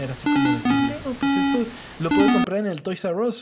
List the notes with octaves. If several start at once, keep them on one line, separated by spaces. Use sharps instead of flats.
D4
C#4
D4
B3
C#4
C#4
D4
C#4
B3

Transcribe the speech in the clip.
Era así como de, ¿qué pedo? Pues esto lo puedo comprar en el Toys R Us.